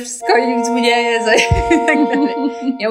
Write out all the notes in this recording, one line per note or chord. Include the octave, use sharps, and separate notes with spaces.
A#4 F5